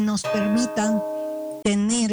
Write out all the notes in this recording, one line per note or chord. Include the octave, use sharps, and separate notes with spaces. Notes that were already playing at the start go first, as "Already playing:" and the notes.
C#3 D#4 A5